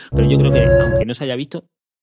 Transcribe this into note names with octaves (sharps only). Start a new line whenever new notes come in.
C#2
B1 F2 C#5